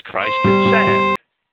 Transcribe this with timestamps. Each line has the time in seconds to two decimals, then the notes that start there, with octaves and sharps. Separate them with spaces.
0.22 C5
0.44 G3
0.66 G3
0.87 G3